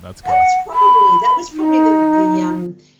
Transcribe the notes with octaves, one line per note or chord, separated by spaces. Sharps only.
F#5
B5
D#4